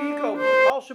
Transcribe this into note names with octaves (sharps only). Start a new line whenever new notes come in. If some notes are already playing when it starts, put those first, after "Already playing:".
Already playing: D4
C5